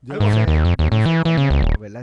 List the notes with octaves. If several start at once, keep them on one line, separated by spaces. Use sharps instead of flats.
G#2
A2
D#2
F2
D#2
A2
E3
E3
C#3
C#2
D#1